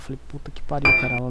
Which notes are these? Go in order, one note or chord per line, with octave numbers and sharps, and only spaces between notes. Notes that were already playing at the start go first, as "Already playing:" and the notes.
D7